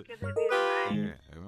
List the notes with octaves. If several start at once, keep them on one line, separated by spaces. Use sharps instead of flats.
G2 C#5 F6
A4 A#4 D#5
F4 G4 B4 D#6
D#3 G#3